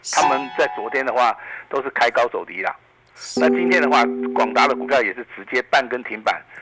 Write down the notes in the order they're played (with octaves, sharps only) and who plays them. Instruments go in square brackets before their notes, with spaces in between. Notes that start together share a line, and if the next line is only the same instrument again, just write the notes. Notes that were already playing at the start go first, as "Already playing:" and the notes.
[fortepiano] F#5 G#5 A5 B5
[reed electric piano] B3 G4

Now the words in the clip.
他们在昨天的话都是开高走低啦，那今天的话，广达的股票也是直接半根停板，